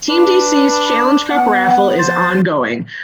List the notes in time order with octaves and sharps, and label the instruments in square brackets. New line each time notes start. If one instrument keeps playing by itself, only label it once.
[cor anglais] D4 [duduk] B4
[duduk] B3 [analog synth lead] F#5
[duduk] F3 [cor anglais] C5 [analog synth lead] A6